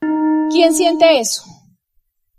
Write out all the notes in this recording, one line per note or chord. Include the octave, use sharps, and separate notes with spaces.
D#4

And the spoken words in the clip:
¿Quién siente eso?